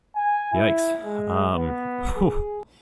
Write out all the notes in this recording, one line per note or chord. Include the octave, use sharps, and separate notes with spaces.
G#5
E4
G#3
B3
G#4